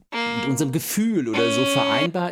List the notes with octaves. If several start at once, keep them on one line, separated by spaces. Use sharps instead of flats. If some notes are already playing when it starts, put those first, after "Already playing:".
A#3
C#4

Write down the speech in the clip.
mit unserem Gefühl oder so vereinbar